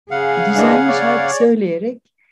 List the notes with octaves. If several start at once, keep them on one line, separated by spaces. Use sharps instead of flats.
C#3 G#4 F5 F#5
E3 G#3 D4
C#5 D5